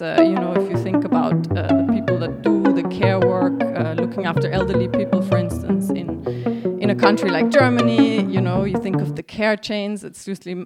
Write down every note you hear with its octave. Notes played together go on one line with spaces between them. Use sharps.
E4 E5
B3
G3
A#2
D4
B3
E3
G2
C#4 E5
A#3
B2 C#5
C#2
E4 A#4
C#4 B4
F#3
A#2 A#4
A#2 B4
C#4
A#3 C#5
A#2
A#3 B4
G3
C#3 A#4
D2 A#4
A#2 B4
B3 C#5
G3 C#5
A#2 D5
E2
G3
C#3
E2
B2
A#3
F#3
B2
E4 B4
C#4
A#4
A#3
D5
A#2
B2 D5
C#4
G3
B2
D2
A#3
D3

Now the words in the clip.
Uh, you know, if you think about uh, the people that do the care work, uh, looking after elderly people, for instance, in in a country like Germany, you know, you think of the care chains, it's usually,